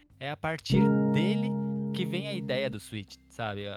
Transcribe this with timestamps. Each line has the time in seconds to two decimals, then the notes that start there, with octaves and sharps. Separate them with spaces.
0.70 C#3 G#3 A#4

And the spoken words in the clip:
é a partir dele que vem a ideia do Switch, sabe?